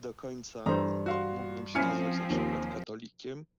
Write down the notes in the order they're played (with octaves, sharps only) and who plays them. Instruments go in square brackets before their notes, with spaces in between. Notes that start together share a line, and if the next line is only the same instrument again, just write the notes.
[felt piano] G2 [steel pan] E3 A4 C5 [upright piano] A#5
[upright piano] F#4 F5 C6
[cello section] F3 C4 [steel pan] C#4 E4 [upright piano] G#5 F6 C#7
[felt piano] D#2